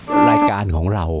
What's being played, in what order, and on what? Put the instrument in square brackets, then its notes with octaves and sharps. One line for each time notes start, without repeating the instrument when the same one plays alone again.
[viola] D4